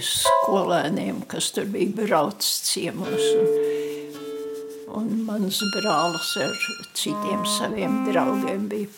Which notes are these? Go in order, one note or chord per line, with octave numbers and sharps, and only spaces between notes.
C5 C#5 E5 B5 C6
D3 A3 C#4 F4 A#4
C#4 A4
F6
G#3
C4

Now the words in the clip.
skolēniem, kas tur bija braucis ciemos. Un, un mans brālis ar citiem saviem draugiem bija